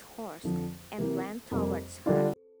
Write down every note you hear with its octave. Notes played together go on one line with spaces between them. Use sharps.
F2 D3 F3
C3 E3 A#3
F2 C3 G3 A#3
D3 G3 D4 F4